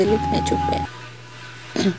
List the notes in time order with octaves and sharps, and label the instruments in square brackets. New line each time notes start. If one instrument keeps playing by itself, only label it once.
[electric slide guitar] E2 D3 F#3 C#4 [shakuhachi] G#5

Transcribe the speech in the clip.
Ele mete o pé.